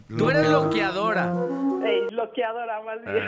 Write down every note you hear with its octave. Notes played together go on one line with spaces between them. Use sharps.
D#3
D#3
E4
F3
B4
C#4
F#4
A#4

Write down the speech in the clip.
Tú eres lo que- loqueadora. Ey, loqueadora más bien.